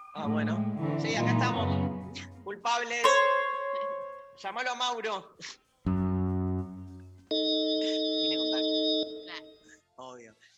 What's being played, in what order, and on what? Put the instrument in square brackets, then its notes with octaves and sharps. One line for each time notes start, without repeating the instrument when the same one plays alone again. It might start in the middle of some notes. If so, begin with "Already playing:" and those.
[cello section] A2 G#3
D3 E3 C4
A#2 E3 F#3 G#3 D#4 F4
F#2 C#3 B3
[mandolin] C5 C#5
[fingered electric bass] F#2
[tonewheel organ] D#4 A4 D#5